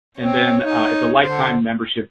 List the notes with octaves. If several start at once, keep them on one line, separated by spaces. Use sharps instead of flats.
C4 C#5
D#4
D3 C5